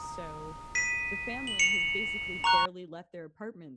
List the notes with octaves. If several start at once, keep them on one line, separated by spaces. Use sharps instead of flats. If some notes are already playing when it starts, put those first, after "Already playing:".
Already playing: A#5 D#6
B6 D#7
F#7
C#7 F7
A#5 C#6 F#6 F7